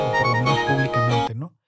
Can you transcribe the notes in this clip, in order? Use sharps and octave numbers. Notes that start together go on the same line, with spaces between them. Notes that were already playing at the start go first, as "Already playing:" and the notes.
Already playing: G#2 D#3 G#3
A#5
C#6
A#5
A#2 G#3 D#4 C#6
A#5
G#5
G#5
D#5
C#3 A#3 C#4